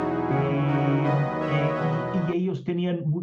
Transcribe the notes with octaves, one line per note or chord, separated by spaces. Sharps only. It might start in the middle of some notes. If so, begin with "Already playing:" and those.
Already playing: E2 B2 F#3 D#4 E4 F#4 G#4
D#2 C#3 E3 C#4 E4
D#4 F#4
D#2 D#3 F#3 B4 D#5
C#5 E5
E2 B2 F#3 B4 D#5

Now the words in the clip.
Eh, eh, y, ellos tenían